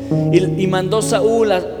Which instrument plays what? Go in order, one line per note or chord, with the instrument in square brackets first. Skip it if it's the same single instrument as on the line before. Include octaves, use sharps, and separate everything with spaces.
[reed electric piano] D#3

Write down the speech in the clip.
Y, mandó Saúl a,